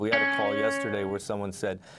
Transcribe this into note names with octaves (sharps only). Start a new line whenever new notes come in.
C#4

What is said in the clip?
We had a call yesterday where someone said,